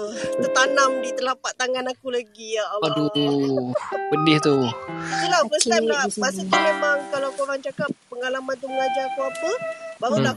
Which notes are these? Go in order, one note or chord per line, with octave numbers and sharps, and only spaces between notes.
G#3 D4 E4 C5
G4
D#6
E5
C5
E3
G5
G3 E4 G4 F5 B5
G5
E5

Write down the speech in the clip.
tertanam di telapak tangan aku lagi. Ya Allah. Aduh, pedih tu. Itulah first time lah. Masa tu memang kalau korang cakap pengalaman tu mengajar aku apa, barulah Hmm.